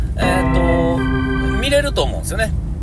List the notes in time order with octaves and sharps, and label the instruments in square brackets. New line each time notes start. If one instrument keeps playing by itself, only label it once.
[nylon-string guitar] C3 [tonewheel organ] E3 E5
[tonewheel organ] G4 G6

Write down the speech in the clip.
えっ、ー、と、見れると思うんですよね。